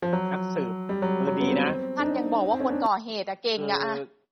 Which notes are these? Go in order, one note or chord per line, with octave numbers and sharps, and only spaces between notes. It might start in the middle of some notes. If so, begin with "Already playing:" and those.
F3
F#3
G3
F#3
F#3
B3
C4
B3
C4
D4
D#4
C4
C#4
D4